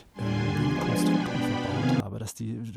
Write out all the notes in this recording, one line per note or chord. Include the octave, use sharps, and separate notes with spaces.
D#2 D3 G3 D4 G#5 C6
G2 F3 G#3 B3 D4
B2 B3 D4 G5 B5
F2 C3 D#3 B3 F5 G#5